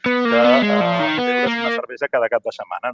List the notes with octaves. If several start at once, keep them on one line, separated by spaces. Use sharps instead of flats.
B3
A#3
B3
G#3
F3
D#3
B3
A#3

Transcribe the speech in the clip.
Que eh, beure's una cervesa cada cap de setmana.